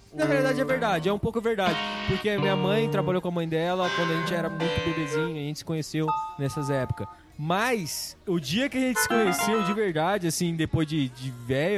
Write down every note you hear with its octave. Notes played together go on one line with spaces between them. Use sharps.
D3
E2
G#3 D#4 F#4 F5
D3 A#4
C3 F#3 G#3 C6 G6
E3 G3
D3 C4 B4 D5 F5 A5
A#4
A5 D#6
A4 B4 C6
A3 F4 G5 E6
B3 C#4 F5
G#3 A#4 F5 C6
F4 B4 D#5 E6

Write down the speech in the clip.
Na realidade é verdade, é um pouco verdade. Porque minha mãe trabalhou com a mãe dela quando a gente era muito bebezinho, a gente se conheceu nessas épocas. Mas o dia que a gente se conheceu de verdade, assim, depois de, de velho,